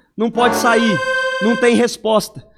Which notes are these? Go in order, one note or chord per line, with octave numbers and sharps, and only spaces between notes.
A2 F#3 A3 A#3 D4
C5 G6